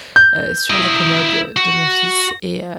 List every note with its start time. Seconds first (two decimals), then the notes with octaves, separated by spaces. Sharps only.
0.16 G6
0.70 E4 D#5
1.57 F#4